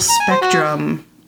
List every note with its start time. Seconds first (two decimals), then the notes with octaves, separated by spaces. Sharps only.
0.09 A#5
0.20 G#5
0.31 C5
0.42 F#4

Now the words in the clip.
spectrum